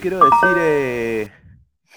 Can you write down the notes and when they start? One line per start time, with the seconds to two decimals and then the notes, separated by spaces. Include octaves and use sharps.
0.21 D6
0.32 A#5
0.43 C#5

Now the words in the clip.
quiero decir, eh,